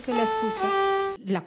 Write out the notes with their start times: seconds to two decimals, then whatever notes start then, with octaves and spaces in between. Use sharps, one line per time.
0.12 A4
0.59 G4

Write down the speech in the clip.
que la escucha la